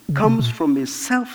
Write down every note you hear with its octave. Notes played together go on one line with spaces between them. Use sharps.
C#3
C3
A#2